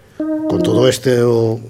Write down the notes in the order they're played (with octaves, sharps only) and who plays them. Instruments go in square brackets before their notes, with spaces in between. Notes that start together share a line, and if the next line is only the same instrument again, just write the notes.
[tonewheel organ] D#4
F3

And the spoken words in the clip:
Con todo este